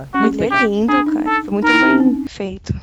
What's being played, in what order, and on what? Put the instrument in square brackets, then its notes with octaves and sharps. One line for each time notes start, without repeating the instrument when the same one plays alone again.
[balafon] C#4 [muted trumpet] F#4
[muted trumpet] G4
[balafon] D4 [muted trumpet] G#4
[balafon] D#4
[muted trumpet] A4
[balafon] D#4 [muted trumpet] A#4
[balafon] E4
D#4
C#4
C4